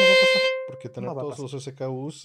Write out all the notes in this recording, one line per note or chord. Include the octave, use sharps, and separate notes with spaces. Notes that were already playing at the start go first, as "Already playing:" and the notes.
Already playing: C5